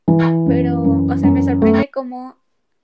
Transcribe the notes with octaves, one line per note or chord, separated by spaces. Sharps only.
E3
F#2
F#2
F#2
A3